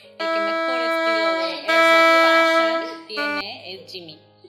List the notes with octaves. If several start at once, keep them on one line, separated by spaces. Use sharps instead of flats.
E4
E4
D4